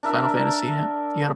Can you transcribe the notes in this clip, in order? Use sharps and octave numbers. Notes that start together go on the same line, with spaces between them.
D4 A#4 E5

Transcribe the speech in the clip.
Final Fantasy. Yeah, you got to